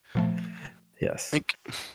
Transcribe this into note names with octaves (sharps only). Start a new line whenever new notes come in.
A#2 F3 A3